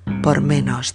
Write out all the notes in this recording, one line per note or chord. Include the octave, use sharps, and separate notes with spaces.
C2 A2 C3